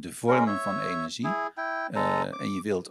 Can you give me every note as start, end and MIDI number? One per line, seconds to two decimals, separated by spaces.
0.29 0.44 56
0.29 0.44 61
0.29 0.44 70
0.47 1.05 73
0.47 1.05 76
1.24 1.47 64
1.24 1.47 68
1.57 1.87 64
1.57 1.87 79
1.96 2.22 56
1.96 2.22 69
1.96 2.22 82
2.33 2.61 86